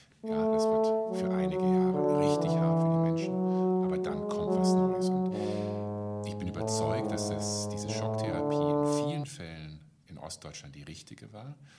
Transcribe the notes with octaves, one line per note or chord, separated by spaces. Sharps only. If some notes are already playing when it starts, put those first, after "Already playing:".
A3
F#3
F#3
D3
E3
F#3
G#3
F#3
F#3
G#2
A2
G#2
A2
D3